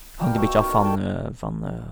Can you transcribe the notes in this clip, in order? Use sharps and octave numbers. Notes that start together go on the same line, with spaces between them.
F3 G3 G4 A#4
B2 E5 C#6
D#3
A4
D3 G5 A5